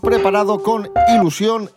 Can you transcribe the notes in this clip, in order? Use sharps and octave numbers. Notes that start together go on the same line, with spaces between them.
G4
F5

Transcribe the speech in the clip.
preparado con ilusión